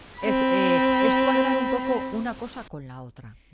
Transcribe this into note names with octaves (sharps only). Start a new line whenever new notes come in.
C4 B5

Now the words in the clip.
es, eh, es cuadrar un poco una cosa con la otra.